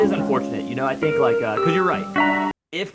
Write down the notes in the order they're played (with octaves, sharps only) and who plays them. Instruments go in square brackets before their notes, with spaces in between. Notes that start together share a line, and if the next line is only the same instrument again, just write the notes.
[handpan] G#3 C#4 F4
[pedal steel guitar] A#4
[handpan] G4 [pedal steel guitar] E6
[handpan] G3
[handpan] D4 [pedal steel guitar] F#4 E5 A#5